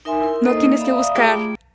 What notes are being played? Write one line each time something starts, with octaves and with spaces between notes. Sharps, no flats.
D#4 A#4 E5 G#5 C6
E4 A#4
A#3 D#4 A4 C5 D#5 D#6
D5 E5 F5 A#5 B5 D#6
A3 F4 G4 G#4 G5 D6
A3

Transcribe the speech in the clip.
No tienes que buscar